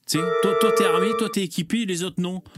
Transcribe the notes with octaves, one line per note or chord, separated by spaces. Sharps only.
A4 A#4 E5 D6